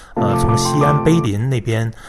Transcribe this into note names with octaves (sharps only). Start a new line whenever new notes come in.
C3 F3 A3 F5 A5
A5 D6
A5 D6
G5 C6
A5 D6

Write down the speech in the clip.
呃从西安碑林那边